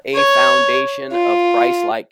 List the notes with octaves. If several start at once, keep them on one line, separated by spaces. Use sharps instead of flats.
C#5
F4